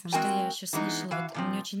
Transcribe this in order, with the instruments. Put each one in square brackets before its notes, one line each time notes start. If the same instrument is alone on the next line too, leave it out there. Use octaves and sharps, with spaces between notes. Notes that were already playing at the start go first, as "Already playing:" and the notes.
[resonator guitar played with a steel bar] G#3 C4 F#4 A#4 G5 G#5
E3 G#3 B3 D#4
E3 F#4 F5
A#2 F3 C4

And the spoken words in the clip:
что я еще слышала? Вот мне очень